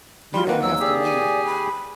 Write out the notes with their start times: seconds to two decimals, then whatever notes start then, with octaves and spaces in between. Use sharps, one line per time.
0.34 G3 F5 B5 C6
0.47 D#3 A#3 C4 B4 F#5
0.62 E2 F#3 E6
0.80 G4 G#4 D5
1.04 G#5
1.45 B5